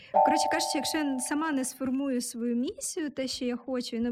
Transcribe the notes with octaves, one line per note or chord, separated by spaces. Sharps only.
D5 D#5 F#5 G5 A5